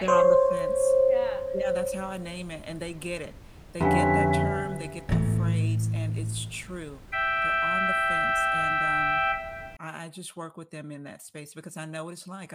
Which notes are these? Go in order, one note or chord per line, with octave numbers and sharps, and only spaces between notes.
C5 C#5
F2 D3 C#4 G4 B4 E5 G#5
A2 E3
E5 G5